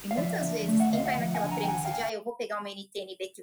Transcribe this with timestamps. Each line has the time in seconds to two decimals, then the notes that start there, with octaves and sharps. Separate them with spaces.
0.11 F5
0.17 F3 D5 E5
0.43 D3
0.68 A3
0.80 E5 F#5
0.92 D2 D#5 F5
1.05 E5 F#5
1.18 F3
1.34 F#5 G#5
1.43 D3
1.51 G#5 A#5
1.64 G5
1.68 D#2 F#5 G#5
1.85 F5 G5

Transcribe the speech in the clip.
E muitas vezes, quem vai naquela premissa de, ah, eu vou pegar uma NTNB que